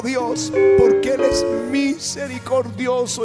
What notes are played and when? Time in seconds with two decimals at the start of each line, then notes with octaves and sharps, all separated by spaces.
0.20 D#4
0.53 G4 C5
0.86 D4
1.19 F4 A4 C#5
1.53 D4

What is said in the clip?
Dios, porque Él es misericordioso